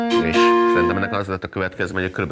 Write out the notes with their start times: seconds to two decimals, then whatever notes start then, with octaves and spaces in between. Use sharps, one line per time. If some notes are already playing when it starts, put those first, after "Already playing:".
Already playing: A#3
0.11 F4
0.34 A#3 F4